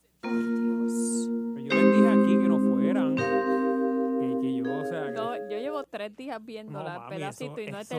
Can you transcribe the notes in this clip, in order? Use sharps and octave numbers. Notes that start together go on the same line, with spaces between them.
A#3 F4 A#4
G#3 C4 D#4 G4 C5
C4 D#4 G4 A#4 F5
D#4 G#4 C#5 F5